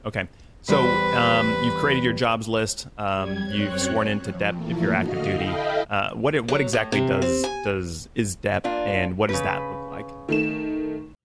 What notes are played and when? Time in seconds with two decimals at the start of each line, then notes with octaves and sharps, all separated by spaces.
0.68 E2 G3 B4 C5 B5
3.10 G3 G#6
3.43 F#2 C4 C#5 F#6
4.10 F2
4.53 A#2 E3 F3 A3 A#3
4.96 D3 F#4 D#5 F5 F6
5.31 E4 A4 D#5 F5 G5 B5
6.48 F#3
6.73 A2
6.92 C3
7.22 C4
7.44 G#5
8.64 A#3 D4 F4
9.29 C#3 B4
10.29 D#3 A3 E7